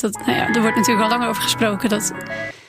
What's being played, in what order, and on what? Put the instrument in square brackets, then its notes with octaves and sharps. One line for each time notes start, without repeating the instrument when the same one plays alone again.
[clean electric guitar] A2 G#4
G#4
E3 G#3 C#4
A4
B2 B4
F#3 B3 D#4
E2
B2 A3 C#4
D#2
D#3 F#3 C#4
A2 C#5
E5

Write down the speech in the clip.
Dat, nou ja, er wordt natuurlijk al langer over gesproken dat